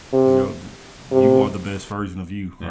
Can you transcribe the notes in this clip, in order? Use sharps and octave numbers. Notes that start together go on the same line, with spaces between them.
C3
C3